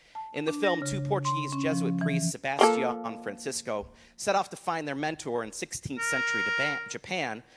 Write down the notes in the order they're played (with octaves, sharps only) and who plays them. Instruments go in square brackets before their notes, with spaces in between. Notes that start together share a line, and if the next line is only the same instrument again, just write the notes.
[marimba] A5
D4
A#6
C#3
C6
C#4
F3
E3
[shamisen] F3 A#3 A4
[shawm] A#4